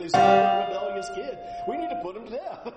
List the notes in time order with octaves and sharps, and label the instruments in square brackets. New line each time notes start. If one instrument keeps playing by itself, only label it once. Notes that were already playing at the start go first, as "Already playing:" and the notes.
[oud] G3 [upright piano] F5